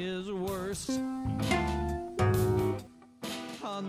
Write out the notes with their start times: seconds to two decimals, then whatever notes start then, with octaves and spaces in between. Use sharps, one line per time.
0.89 C4
1.25 D1 G#2 D#3
1.51 D2 G#3 A3 F4 A5
2.19 D#1 G#2 F#4